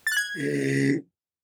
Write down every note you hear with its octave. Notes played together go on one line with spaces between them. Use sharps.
A6
F#6
G#6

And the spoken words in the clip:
Eh,